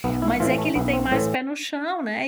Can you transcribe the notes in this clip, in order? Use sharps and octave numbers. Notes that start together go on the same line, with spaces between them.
B1 B3
E4
A2 E3 F4
A3
B1 B3
C4
A2 E3 C4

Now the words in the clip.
mas é que ele tem mais pé no chão, né?